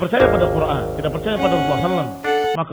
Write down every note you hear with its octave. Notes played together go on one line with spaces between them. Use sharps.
G#1 D#2 A#3
C#4 F#5
D4 A4 F#5